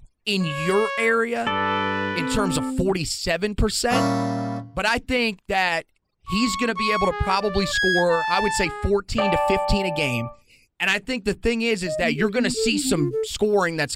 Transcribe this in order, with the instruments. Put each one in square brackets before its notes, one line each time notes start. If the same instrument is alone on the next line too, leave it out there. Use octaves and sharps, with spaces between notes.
[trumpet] C#5
[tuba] G2 [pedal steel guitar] A4 D5 [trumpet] B4
[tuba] C4
[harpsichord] A#2 G3 A#3 C#4 E4
[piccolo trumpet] C#6
C#6
G#4
D5
G#6
A5
G#4
[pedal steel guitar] D5 G5 A5
[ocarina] D#5
A#3
G#4
B3
A4
D4
C4
F4
A4